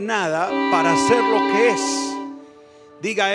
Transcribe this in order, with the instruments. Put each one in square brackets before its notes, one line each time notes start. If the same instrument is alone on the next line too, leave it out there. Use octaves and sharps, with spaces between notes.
[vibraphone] C#4 D#4 C#5 [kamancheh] G4 B5